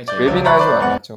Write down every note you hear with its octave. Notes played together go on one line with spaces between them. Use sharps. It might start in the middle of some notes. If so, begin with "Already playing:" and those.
D5 G6
C#2 F#3
E5 A#5 B5 C#6 F#6 A6
B4 C5 D5
E2 F#5